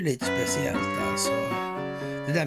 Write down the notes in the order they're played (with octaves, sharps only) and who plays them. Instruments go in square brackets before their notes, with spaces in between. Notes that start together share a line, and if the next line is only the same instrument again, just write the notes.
[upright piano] F#2 [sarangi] B4
[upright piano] F#2
[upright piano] G2 [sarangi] C#5
[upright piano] G3
[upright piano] C#4 [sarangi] C#5
[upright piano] F#3
[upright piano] C#3 [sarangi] D5
[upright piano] C#3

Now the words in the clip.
lite speciellt alltså. Det där